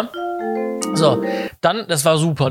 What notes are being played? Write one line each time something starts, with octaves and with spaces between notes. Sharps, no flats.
F4 D5 F5
A3 A4 G5
C4 A4 C5
G3 A#3 D#4
A#3 E4 G4 A4 A#4
C5 C#5 G5 A#6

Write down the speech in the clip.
ne? So, dann, das war super.